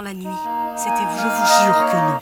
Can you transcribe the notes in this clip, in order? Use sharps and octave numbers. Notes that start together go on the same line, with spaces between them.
D#4
A#3
D#4
A#3 G#5
A#3
F5
D#4
F5
A#3 D#5
A#3
C#5
D#4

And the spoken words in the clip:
la nuit, c'était vous. Je vous jure que non.